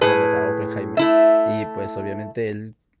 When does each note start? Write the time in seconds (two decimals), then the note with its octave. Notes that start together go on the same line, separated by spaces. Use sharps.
0.01 A2 G#4 B4
0.97 A3 E4 E5